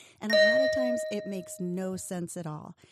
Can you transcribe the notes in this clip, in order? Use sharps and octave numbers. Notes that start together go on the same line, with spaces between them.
D#5 A#6